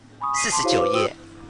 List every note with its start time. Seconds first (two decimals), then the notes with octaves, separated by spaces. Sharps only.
0.21 G#5 B5 C#6 D#6
0.34 B6 C7 D#7
0.51 A5 C6 D6
0.63 E4 F#4 G#4 C5 C#5 F5
0.80 B4 C5 D6
0.93 F#4 C5 G5 D#6 E6